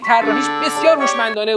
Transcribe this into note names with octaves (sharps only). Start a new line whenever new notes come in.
C6 C#6 B6
D3 D4 G#4 A4
G#4 D5 A5
G4 C#5 G5